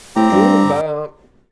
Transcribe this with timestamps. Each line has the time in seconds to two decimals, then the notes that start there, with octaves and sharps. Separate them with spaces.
0.16 A2 C4 G4 A#5
0.32 G2